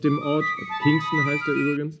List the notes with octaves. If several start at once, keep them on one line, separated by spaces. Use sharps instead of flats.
D6
D#6
B6
C#7
A5
B5
D#6
B6
D7
F6
D#7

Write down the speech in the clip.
dem Ort, also Kingston heißt er übrigens.